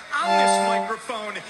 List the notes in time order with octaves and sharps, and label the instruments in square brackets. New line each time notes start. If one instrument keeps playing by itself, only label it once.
[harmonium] G3 [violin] F5 A5